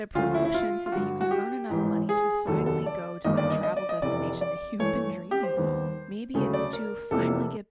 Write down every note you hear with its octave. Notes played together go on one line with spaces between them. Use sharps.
D2 C#3 F3 A3 F4
E4
E4
F4
F4
G2 D3 F#3 F#4
F#4
G4
A1 G#2 E3
G#4
F1 D#2 D#3 F#3 A4
A4
D5
G1 G2 D#3 G3 A#3 D#5
D5
D#5
D#5
D5
D#5
F1 E2 C3 D5
D5
G2 E3 A3 C#5
G4
C5
D#2 D#3 G3 B3
D2 C#3 F#3 A3
D5
A#4
F1 E2 C3 F3 A#3 A4